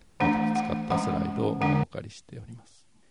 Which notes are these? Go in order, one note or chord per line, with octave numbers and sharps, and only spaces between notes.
E3 A3 D4 F#5
F#5
E3 G#3 C#4 F#5
D3 G#3 D4 F#5